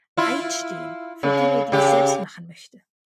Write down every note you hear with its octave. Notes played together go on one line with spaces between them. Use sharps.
E4 F4
C#3
C#3 G4